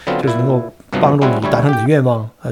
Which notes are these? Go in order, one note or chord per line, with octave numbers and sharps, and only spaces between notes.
D3 F#3 B3 C4 F4
A#2 E4
C2 G2 C3 F3 F#3 B3
G3 G#3 C4 C#4 E4 F#4
D2 G3 E4 C#5
G4 G5